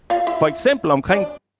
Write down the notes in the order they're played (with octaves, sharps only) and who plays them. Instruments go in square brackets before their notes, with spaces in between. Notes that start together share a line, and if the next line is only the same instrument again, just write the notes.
[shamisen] F4 F5
E4 E5
D4 D5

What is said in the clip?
for eksempel omkring,